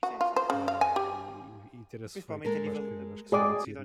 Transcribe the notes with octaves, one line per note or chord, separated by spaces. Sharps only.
F#4
F4
C5
C#3
F5
G#5
G4
G#3 A4 A#4
G#3 G#4 D5 G5 G#5 D6